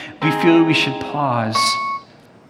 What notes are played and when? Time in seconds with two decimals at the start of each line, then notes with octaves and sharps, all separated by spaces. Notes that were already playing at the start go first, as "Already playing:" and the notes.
0.22 C4 D#4 G#4
1.55 C#6